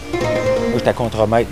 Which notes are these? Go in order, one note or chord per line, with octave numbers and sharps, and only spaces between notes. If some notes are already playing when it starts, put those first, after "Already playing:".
F4
C4
D#4
C4
C4
A#3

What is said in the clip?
j'étais contremaître.